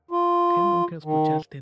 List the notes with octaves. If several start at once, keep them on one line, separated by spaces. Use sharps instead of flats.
F4
D#3